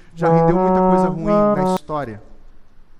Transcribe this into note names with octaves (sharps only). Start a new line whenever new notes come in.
E3
F#3
G#3
F#3